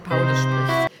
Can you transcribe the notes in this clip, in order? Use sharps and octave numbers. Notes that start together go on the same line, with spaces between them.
C3 D#4 C5
G4
E4 F#4